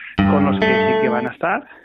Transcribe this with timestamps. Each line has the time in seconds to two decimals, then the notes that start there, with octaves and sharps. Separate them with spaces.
0.19 G2
0.62 A3